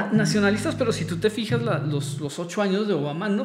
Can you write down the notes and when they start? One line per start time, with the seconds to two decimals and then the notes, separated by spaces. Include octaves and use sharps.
0.16 D#3 D4
0.30 G#1 B3
1.50 B2 D3 F3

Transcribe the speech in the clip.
Na- nacionalistas, pero si tú te fijas, la- los, los ocho años de Obama no